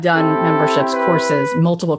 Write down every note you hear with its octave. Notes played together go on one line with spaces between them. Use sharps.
C4 E4 G4 A4
B4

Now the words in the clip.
done memberships, courses, multiple